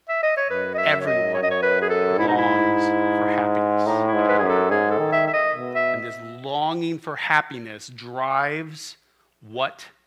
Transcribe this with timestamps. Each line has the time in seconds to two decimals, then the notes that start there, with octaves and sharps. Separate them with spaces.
0.09 E5
0.23 D#5
0.37 C#5
0.50 F#2 B4
0.74 D#5
0.78 E5
1.00 C#5
1.07 D#5
1.34 C#5
1.43 D#5
1.51 C#5
1.62 B4
1.82 G#4
1.89 A4
2.18 G#2 E4
2.28 D#4
2.37 E4
3.86 A2 D#4
4.07 E4
4.14 G#2
4.28 B4
4.38 F#2 G#4
4.49 A4
4.71 G#2 G#4
4.91 A4
4.99 D#3
5.12 E5
5.27 E5
5.34 D#5
5.54 B2
5.75 E5